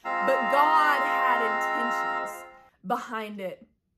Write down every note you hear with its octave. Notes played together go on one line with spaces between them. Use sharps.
G#3 C4 F4 F5 A#5 E6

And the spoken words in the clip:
but God had intentions behind it.